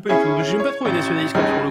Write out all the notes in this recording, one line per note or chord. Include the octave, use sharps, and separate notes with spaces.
C#4 E4 G#4
C#5
A1
C#2 G2 C#3 D#4